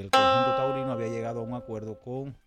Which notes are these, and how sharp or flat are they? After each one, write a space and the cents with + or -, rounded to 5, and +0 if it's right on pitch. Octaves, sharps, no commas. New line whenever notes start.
C4 +20